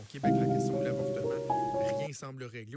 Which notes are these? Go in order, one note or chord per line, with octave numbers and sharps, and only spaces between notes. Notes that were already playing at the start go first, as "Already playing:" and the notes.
C2 C3 D#3 G#3 F5
F5
C#5
C#5
A#4
G#5
C#5